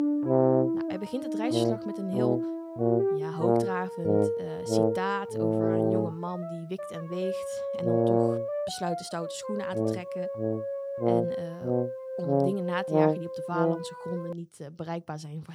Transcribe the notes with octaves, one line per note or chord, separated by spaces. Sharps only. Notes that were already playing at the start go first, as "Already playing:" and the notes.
Already playing: D4
C3 E4
D#4
D#4
A#2 E4
B2
A#2 F#4
G4
G4
A#2 A#4
G#2 A#4
A2
A2 A4
G4
G#4
A4
D#5
E5
D5
D5
C#5
C#5
A#2
D5
F#5
F5
D#5
D5
C#5
C5
C#5
A2 C#5
D5
C#5
A2
A#2 C5
B2
C#3
D#3
E3 B4
C5